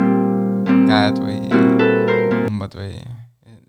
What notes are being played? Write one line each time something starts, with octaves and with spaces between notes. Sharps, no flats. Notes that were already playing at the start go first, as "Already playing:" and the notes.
Already playing: A#2 G3 C4 F4 G4
A#2 G3 C4
A#2 G3 C4 E4 F#4
A4 B4
A#4 C5
A#2